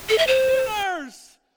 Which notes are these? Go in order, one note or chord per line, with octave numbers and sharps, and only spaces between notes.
A4
E5
C5